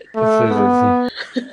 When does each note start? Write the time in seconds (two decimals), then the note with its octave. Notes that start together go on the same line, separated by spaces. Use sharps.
0.15 A3
0.50 B3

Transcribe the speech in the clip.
Sí, sí, sí.